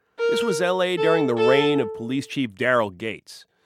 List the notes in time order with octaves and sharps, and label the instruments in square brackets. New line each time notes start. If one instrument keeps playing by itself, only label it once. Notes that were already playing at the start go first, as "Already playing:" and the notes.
[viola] A#4
A4
A4